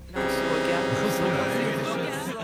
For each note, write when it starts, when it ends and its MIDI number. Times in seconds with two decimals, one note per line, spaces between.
0.16 2.28 49
0.16 2.28 52
0.16 2.28 55
0.16 2.28 60
0.16 2.28 63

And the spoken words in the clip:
Là, on se regarde. On on se se regarde. je sens,